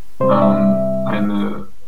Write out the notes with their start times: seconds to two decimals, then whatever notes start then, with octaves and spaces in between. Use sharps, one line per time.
0.20 C3 G3 C5
0.31 D5
0.42 E5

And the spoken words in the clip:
ähm, eine